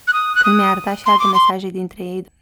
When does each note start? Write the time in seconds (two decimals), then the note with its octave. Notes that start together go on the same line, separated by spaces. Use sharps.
0.08 F#6
0.13 D#6
0.35 F#6
0.44 D#6
1.06 C6
1.20 D6
1.34 C6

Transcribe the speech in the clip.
Când mi-a arătat și alte mesaje dintre ei,